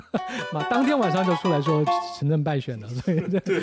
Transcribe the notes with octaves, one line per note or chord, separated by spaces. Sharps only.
F#4
B4 D5
F#4 F#5 A5
F5 G#5
B4 D5
F5
F#4 F#5
F#5 A5
A4 C#5
G#5 B5
F#4 B5 D6
A4 C#5
F4 A5 C#6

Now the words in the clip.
嘛，当天晚上就出来说承认败选的，所以这